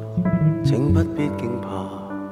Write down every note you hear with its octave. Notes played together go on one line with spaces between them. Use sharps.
F3
F#3
F3
D#3
C#3
F#2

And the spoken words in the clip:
请不必惊怕。